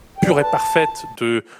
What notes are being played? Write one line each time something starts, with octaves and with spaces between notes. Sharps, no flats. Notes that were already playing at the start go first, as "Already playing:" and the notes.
G5
D5
A4
B4
A5